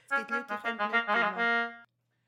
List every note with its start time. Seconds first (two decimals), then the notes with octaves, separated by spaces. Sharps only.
0.12 C#4
0.31 C#4
0.50 G#3
0.65 A#3
0.80 G#3
0.93 A#3
1.08 G#3
1.15 A#3
1.23 G#3
1.37 A#3